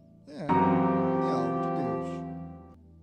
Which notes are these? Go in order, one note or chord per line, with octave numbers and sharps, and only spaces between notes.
F#2 E3 F3 C4 F#4 G4 A#5